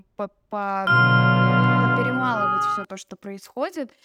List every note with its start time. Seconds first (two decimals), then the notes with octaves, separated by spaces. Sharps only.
0.87 B2 D3 F#3 F4 F6
2.34 G#4